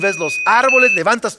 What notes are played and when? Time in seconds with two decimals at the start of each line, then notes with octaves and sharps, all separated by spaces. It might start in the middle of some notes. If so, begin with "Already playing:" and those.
Already playing: D#7
0.69 E7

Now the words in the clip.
ves los árboles, levantas